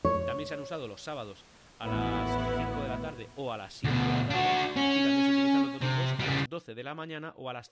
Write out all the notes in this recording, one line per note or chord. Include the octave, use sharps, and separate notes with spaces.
C#5
A1 D#2 B3 E4 F#4
D2 B2
D4 F#4
C#4
C3
C#3 G3